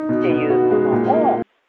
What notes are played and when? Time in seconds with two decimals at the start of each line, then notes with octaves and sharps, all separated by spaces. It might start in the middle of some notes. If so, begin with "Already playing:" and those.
Already playing: D#4
0.09 B2
0.30 B3
0.50 F#4
0.71 G#3
0.92 A#2
1.13 A#3